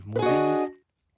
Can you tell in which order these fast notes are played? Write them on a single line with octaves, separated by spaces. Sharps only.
B4 G#4 F#4 D#5 D4